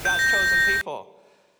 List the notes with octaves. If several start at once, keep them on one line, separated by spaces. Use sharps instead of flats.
G6
A#6